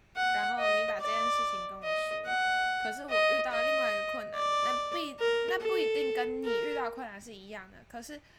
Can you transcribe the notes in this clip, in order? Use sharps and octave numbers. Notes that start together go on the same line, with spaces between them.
F#5
D#5
D5
D#5
F#5
D#5
D#5
D5
A#4
A4
A#4